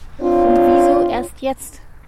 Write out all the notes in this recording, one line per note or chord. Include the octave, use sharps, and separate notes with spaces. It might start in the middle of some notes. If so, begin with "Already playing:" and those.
C4 D4 F4 C#5